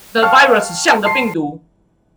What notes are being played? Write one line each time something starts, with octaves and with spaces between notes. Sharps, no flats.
F5 G5 A5 C#6 F6
A5 C6 C7